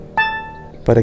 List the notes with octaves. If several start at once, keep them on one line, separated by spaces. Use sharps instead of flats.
A5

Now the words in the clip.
para